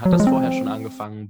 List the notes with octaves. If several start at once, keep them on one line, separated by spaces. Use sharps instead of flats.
F#3
F3
G#3
C4